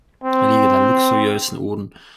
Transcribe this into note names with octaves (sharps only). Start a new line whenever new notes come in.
C4